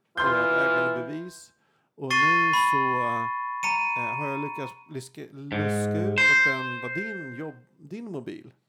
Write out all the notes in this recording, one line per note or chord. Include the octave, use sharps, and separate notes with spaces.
E3 F4 C6 G6
C#6 A6 C7 D#7 G7
B5
A#5 C#7 D#7
G#2
C5